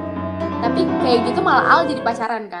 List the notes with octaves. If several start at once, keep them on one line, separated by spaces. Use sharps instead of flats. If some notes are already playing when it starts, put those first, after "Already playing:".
Already playing: F#2 D3 G3 D#4 E4
F#2
G3 E4
D4
E3 C4
E4
G2 F#4
F4
G2 F#4
G#4
E3 A4
C5
C3 B4
C5
G3 C5
C#5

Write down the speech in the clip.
tapi kayak gitu malah Al jadi pacaran kan?